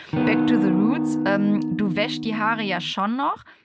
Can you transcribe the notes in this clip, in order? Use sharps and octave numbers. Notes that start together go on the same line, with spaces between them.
D#3 B3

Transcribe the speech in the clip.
Back to the roots. Ähm, Du wäschst die Haare ja schon noch,